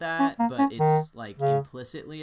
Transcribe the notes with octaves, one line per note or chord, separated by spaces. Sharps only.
C#4
A#3
C#4
D#3
C#3